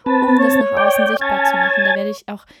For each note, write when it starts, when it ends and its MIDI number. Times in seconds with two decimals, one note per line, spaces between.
0.06 0.61 60
0.06 0.38 71
0.06 0.61 81
0.39 1.14 73
0.77 1.17 74
0.77 1.17 79
1.21 1.68 61
1.21 1.95 80
1.21 1.95 81
1.69 2.11 73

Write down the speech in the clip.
um das nach außen sichtbar zu machen. Da werde ich auch